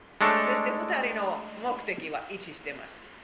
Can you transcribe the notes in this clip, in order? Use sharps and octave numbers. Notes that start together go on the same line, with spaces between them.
G#3 A3 D4 A4 C#5